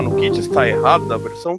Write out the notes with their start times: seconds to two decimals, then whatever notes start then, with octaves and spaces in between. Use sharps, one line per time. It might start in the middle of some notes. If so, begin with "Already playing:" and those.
Already playing: G#1 G2 E3 G3
0.11 G4
0.30 F4
0.50 G#1 G#2 G3 G4
0.72 A#4